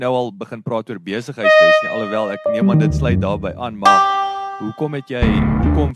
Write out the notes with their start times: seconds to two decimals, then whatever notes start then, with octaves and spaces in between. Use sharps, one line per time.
1.45 D#5
2.46 D5
2.62 G3
2.74 D#3
2.90 D2
3.09 F#2
3.85 G4
5.22 D1 B1 C#3 A3
5.62 D#2 D4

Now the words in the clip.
nou al begin praat oor besigheidsles nie alhoewel ek neem aan dit sluit daarbey aan maar hoekom het jy hoekom